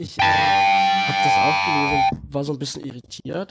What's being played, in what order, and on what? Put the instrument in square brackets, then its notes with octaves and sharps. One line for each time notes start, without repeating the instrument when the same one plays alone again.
[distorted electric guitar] G5 A5